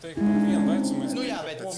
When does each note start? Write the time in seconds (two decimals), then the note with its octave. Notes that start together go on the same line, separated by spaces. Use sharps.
0.17 G#3 E4
0.27 D#4
0.34 D4
0.50 C#4
0.67 C4